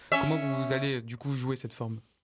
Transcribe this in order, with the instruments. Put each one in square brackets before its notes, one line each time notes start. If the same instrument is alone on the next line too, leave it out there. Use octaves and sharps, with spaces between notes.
[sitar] C#4 E5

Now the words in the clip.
comment vous allez du coup jouer cette forme?